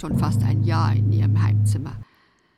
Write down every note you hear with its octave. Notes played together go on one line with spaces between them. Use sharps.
G#2 C3 F#3 A#3